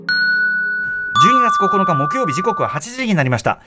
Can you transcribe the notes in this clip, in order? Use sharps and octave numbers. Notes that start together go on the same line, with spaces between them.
F#6
D6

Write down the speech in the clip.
12月9日木曜日時刻は8時になりました。